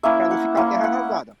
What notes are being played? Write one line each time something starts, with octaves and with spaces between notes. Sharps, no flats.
A#3 C#4 E4 E5
F#5
A#3 C#4 E4
F#5